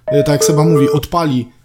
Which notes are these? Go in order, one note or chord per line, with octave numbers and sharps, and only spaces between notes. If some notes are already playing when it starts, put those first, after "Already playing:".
D#5
A4
D6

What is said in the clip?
tak jak Seba mówi, odpali